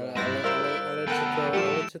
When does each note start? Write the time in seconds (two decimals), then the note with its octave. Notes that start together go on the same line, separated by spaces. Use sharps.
0.17 B1 G2 E4 C6 F#6 G6 A6 A#6
0.44 G3 A#4 C5 F5 E6 D7
1.08 D2 B3 A4 A#4 F#5 G5 A5 F#6
1.53 F3 G3 A3 E4 G4 C#7 E7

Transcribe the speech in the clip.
Ale, ale, ale, ale, czy to, ale czy